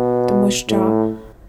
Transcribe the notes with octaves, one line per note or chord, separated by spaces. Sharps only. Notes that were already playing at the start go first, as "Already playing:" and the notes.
Already playing: B2
A2